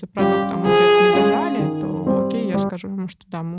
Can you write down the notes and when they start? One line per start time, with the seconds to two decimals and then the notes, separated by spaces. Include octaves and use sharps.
0.19 G3 C#4 F4 G4
0.66 F3 G#4
1.13 G#3 C#4 F4
1.59 D#3
2.07 G3 C4
2.54 G3